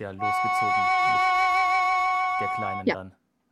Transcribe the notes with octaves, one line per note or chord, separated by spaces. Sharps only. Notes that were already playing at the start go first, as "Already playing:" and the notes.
F#5 C#6